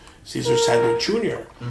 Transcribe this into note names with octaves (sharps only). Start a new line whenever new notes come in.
A#4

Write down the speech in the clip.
Cesar Sando Jr.